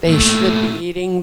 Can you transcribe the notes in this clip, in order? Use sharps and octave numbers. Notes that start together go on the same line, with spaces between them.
A#2 A3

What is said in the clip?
they should be eating,